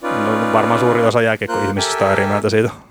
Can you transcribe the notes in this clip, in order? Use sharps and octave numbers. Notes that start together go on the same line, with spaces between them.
C#4 D#4 F4 B4 D5
A#3 F4 A#4 C5 F#6 G6
G4 A4 A#4 E5 G5 G#5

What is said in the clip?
No, varmaan suuri osa jääkiekko-ihmisistä on eri mieltä siitä.